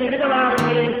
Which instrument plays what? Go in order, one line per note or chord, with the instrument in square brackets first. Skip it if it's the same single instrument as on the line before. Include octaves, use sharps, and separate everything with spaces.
[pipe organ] A3 F4 G4
[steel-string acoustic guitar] D#3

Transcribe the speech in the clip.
വിവിധ ഭാഗങ്ങളിൽ